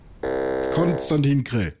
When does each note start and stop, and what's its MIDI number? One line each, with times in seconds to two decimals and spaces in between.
0.23 1.19 36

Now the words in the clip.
Konstantin Krell.